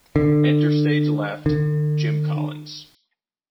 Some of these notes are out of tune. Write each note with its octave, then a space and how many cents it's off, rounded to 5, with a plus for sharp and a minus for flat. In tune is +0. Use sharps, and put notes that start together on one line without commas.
D3 +25
D3 +40